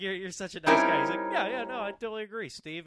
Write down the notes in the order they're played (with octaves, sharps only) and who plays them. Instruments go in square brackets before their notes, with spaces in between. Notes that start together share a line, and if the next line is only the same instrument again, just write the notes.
[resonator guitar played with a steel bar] G3 C4 C#4 D#4 E4 A#4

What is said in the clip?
You're, you're such a nice guy. He's like, yeah, yeah, no, I totally agree, Steve.